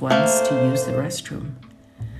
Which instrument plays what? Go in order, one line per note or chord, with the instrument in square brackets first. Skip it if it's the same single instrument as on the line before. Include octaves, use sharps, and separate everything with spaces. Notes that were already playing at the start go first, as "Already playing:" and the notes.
[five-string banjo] A3 A#3 [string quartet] C5